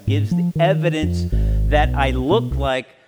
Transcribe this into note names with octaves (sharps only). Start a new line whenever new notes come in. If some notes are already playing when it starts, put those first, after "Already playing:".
G#2
F3
D#3
F2
G#1
B1
B2
C2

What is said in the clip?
Gives the evidence that I look like